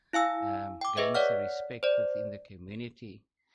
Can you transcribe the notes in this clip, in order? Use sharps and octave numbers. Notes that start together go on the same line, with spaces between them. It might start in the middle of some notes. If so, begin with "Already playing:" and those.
E4 F5 G#5 E6
G5 D6
G#4 B4 D#5 E5
C#5 D5 F#5 F6
C5 D5